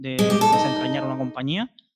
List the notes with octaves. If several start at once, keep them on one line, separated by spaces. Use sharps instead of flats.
G#3
G4
A4
D#4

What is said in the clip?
desentrañar una compañía,